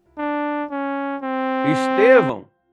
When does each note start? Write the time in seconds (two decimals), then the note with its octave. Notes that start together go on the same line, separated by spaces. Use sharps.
0.18 D4
0.70 C#4
1.22 C4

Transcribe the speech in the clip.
Estevão,